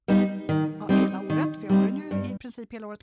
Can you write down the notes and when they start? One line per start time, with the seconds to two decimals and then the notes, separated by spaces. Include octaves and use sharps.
0.08 G3 B3 D#4
0.49 D#3
0.89 G3 C4 D#4
1.30 D#3
1.69 G3 C4 D#4
2.11 G2